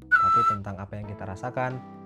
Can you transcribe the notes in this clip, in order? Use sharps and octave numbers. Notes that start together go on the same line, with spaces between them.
F#6
E6